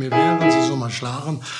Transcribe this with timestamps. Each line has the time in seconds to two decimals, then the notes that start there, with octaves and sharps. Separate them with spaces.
0.12 E4 G#4
0.41 E4 G#4